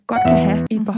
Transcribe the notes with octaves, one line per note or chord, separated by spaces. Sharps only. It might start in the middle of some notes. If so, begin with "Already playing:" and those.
F#5
E2 E5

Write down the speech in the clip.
godt kan have i et par mm-hmm.